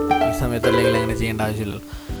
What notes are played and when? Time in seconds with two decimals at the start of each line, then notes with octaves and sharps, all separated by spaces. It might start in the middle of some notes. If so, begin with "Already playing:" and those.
Already playing: D4 A4
0.11 G5
0.21 E5
0.63 E4 G4 B4 C5
0.73 B4
0.84 C5
0.95 B4